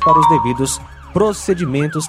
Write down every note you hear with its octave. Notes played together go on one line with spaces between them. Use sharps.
C#6
B5
D6
A#5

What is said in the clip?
para os devidos procedimentos